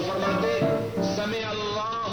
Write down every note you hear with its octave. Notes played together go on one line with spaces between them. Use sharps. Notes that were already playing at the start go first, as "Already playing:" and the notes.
D5
F#2 E3 G3 D4 C#5
D5
D3 A3 C#4 E4 E5
F#2 E3 G3 D4